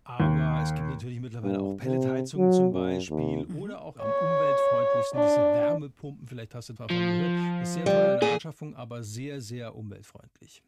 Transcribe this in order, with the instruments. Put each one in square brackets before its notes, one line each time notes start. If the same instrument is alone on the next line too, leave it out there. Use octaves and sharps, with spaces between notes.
[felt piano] D#2
[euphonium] G2
C3
F#3
F#2
D#2
[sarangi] C#5
D4
[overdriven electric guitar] F3
[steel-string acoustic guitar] G3
[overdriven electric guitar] A#2 [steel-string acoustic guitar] G#4